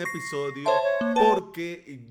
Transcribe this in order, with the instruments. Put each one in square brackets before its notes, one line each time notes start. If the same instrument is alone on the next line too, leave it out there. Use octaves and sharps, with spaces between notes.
[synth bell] C#6 A#6 C7
[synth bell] C5 E5 [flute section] C#5 A5 C6
[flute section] C#5
[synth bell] A#3
[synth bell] B4 [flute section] G5 A5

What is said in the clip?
episodio porque